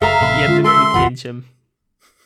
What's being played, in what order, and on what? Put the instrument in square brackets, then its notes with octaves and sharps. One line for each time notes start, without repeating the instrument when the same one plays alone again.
[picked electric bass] F#1 [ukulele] A4 A#5 [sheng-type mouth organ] E5 F5
[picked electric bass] A1 C3 [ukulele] A4 B5
[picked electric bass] D3 G#3 C#4 [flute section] F4
[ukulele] A4 A#4 E5 [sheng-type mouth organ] C6 [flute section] E6
[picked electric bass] G#1 E2 [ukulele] F4 B5 [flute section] F#5